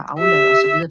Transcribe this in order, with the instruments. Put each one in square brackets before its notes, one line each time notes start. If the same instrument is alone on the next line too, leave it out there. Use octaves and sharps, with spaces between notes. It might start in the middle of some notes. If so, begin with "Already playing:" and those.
[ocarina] G4 [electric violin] E5